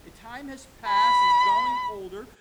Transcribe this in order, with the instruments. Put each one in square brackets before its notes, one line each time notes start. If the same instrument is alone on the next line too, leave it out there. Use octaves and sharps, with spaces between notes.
[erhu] B5